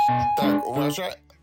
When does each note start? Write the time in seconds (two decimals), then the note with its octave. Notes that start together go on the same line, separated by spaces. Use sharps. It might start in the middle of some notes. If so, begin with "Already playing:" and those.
Already playing: G#5
0.08 B2
0.42 G#3 D4
0.76 D3